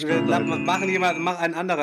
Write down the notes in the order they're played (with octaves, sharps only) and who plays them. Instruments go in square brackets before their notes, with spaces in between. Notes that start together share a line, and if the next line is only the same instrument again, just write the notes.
[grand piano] C#3 F3 A3 [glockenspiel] F7
[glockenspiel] E7
D#7
D7
D#7
D7
D7
D7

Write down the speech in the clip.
Wir schon, machen jemand, mach ein anderer.